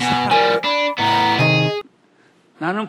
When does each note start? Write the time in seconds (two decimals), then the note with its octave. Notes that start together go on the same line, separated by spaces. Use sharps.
0.01 B2 G#5
0.31 F3 G3 A#4 G#5
0.64 D4 B5
0.98 A2 B3 A#5
1.39 C3 D#3 G#4 D#5